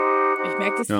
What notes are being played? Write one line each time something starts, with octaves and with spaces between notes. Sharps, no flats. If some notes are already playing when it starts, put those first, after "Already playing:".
Already playing: D#4 G4 C5 F#5
D#4 G4 C5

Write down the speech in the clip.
Ich merke das Ja.